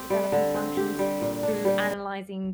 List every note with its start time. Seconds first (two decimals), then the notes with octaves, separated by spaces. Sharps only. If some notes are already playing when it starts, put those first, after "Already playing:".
Already playing: C4 G4
0.10 G3
0.32 D3
0.54 C4
0.77 G4
0.99 G3
1.21 A#2
1.43 D4
1.65 G3